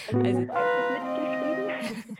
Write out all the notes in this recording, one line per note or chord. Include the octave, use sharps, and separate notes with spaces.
A2 B3 F#4
B4 F5 A#5 C6
C4 D#5